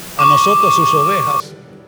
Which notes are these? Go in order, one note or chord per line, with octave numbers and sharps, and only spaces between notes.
C#6 D6